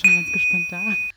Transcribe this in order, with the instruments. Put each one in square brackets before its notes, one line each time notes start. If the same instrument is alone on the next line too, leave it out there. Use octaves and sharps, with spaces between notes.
[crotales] D#7